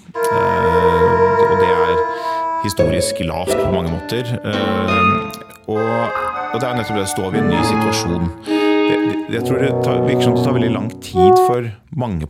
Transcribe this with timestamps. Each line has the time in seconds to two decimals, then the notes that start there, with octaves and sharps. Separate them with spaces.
0.15 E4 F4 A#4
2.14 E4
2.79 C#5
3.47 G4 B4 D5 E5
3.87 D4
4.53 A2 C4 E5 C#6
4.88 A3 F5 D#6
5.74 G#4 C5
6.15 D#6
6.33 D4 F#5
6.76 C7
7.32 D3 G#3 A3 D5
7.52 A2 G#4 G#5 A#5
8.46 D#4 G#4
9.35 F#2 B2
11.15 F#4